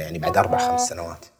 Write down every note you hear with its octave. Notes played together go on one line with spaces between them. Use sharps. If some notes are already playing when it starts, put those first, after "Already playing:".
F#4
B4
B3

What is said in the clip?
يعني بعد أربع خمس سنوات.